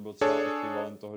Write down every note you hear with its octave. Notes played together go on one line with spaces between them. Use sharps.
D4 G#4 A4 C#5